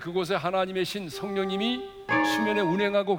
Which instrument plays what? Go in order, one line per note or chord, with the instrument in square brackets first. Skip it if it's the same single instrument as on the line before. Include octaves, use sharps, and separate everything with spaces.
[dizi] G4
[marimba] D#4 G#6 [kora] G#4 C#5 D5 [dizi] A#5